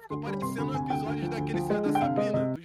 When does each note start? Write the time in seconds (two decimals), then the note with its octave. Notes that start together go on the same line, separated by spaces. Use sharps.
0.10 D2 C6
0.26 G3 B5
0.42 C3 C6
0.58 D2 B5
0.74 C3 G#5
0.90 D2 G5
1.07 D2
1.22 F3
1.38 D2
1.54 F3
1.70 G#3
1.86 D3
1.95 G5
2.02 C3 F5
2.17 G#3 D#5
2.33 C3 D#5